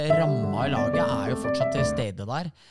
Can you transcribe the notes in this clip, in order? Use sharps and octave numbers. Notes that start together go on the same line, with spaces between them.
D3 E5
G3
D3
F2
B2 D5
A3 D5
C4
A3
C3 D5
C3 E5
D2 D5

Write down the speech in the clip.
ramma i laget er jo fortsatt til stede der.